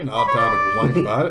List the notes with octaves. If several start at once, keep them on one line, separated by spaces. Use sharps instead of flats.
B5
C#5
D5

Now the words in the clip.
an odd time to complain about